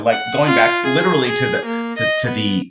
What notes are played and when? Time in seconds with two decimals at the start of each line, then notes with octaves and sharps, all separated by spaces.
0.10 F#5
0.46 F4
0.83 G#4
1.25 G#4
1.66 A#3
1.98 D#5
2.27 B3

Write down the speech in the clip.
like going back literally to the, to, to the,